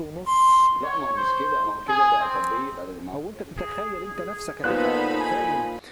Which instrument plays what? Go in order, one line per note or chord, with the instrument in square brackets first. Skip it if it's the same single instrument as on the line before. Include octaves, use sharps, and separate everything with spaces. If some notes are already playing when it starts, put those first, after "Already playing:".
[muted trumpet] C6
C#5
C5
G#4
C4
[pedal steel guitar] G#4
[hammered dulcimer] A#2 [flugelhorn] B3 [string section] D#4 C5 B5 [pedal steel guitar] A4 C6 F#6
[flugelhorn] G#5